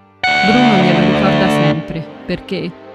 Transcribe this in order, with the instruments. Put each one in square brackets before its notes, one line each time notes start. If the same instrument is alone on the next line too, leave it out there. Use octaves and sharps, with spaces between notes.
[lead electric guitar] D2 F#5